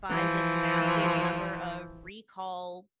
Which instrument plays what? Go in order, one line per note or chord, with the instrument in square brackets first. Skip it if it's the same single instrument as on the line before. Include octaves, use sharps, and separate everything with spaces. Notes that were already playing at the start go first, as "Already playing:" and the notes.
[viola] E3 F3